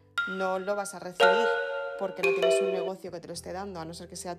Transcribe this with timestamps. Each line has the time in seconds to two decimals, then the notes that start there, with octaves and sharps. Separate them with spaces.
0.18 F6
1.20 A#4 C#5 F5 A5 F6 F#6
2.23 G4 D#7
2.42 B4 E5